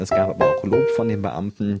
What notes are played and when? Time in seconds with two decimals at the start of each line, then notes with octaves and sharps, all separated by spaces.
0.11 E5
0.41 C5
0.73 A#4